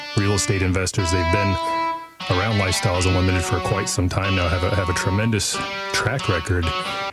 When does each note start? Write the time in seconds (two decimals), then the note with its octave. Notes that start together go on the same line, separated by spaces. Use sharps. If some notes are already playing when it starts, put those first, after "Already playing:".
Already playing: D4
0.99 E4
2.21 F#3
2.29 G3
2.51 A3
2.67 A3
2.73 G3
2.94 F#3
4.24 F#3
5.54 G3
6.20 F#3
6.63 F#3
6.85 G3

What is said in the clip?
real estate investors. They've been around Lifestyles Unlimited for quite some time now. Have a have a tremendous track record